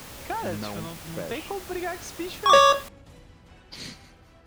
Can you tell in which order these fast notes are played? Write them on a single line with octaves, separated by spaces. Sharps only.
C#6 D6 C#5